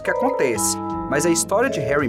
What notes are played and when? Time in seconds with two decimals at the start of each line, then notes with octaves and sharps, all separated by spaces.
0.04 B4 C5 D5 A#5 B5
0.54 E4 G#5 B5 E6
1.67 G#4 A4 C#5 D#5 E5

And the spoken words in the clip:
o que acontece, mas a história de Harry